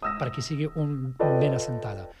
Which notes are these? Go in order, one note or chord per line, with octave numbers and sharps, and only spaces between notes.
D#6 E6 A#6
F4 A4 B4 D5 D#5 G5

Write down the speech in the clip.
perquè sigui un ben assentada.